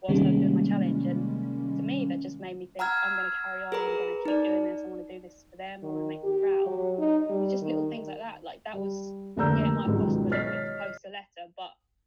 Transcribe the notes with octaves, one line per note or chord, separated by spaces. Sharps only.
C3 D#3 G3 G#3 A#3 C#4
F#5 A#5 E6 F6 G#6
G#4 A#4 B4 A#5
D#4 D5
D#3
G4
F#3
D#4
G3
D#3
G3
F1 D3 A#3 A#5 E6 G6
C#2 G#2 B2 D#3 F#3 G3
C#5 D#5 F6 A6 B6 C7